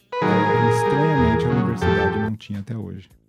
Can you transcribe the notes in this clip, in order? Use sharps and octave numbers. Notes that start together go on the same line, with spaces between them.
B4
D#3 F#3 G#4 A#4
A#2
G3
E2
C#3 F#3
F2 G4 A4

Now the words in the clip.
é, estranhamente a universidade não tinha até hoje.